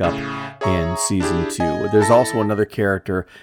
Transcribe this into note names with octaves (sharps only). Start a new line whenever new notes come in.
A2 C#3
G#4 C#5 E5 A#5 C#6
D4 E4 G4 G#4
D#5 G#5
E4 A4 A5 A#6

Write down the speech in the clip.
up in season two. There's also another character,